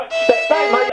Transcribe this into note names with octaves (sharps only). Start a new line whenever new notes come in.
E5
G#4